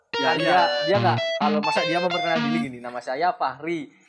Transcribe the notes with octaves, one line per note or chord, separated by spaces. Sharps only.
A#4
C#5
D5
A#2
E5
G#3
A5
C5
F5
A#3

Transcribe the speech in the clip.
ya kan iya. dia dia nggak kalau masa dia memperkenal diri gini nama saya Fahri